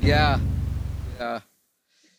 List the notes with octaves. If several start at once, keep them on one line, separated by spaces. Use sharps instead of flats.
C2 F2 A2 C#3